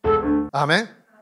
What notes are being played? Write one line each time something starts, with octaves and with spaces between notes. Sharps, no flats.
E1 A4
D2 D3 A3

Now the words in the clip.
アメン